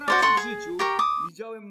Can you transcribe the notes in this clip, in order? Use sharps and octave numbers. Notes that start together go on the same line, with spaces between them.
F#4 C5 D5
A4 F#5 C6 C#6
G#4
G4 A#4 C#6
D6 D#6